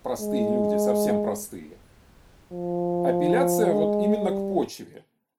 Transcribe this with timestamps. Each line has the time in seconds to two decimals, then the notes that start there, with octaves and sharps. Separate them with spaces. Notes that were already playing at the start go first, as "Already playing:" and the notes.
0.21 G#3
2.53 F3
3.70 G#3
4.28 G3